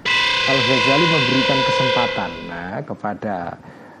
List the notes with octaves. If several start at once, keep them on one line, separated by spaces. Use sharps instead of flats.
B4 C5